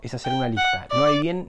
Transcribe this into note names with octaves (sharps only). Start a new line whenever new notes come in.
G5
F#5
D5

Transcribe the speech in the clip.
es hacer una lista. No hay bien